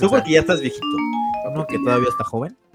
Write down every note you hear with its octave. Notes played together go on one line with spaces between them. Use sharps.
G5
E4
G#4
D4
A#3
G#5
D#5
C#4
D6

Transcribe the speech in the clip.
Tú o sea. porque ya estás viejito. Ah, porque que ya- todavía está joven,